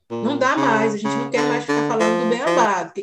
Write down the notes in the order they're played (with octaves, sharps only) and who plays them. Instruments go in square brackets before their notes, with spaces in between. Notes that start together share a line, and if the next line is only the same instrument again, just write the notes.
[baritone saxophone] A#2
C#3
C#3
D3
D3
F3
F3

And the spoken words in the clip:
não dá mais, a gente não quer mais ficar falando do bem abado, o que,